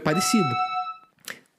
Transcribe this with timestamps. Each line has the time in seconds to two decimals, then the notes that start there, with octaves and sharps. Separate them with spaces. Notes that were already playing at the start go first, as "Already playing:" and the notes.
0.12 F#5 E6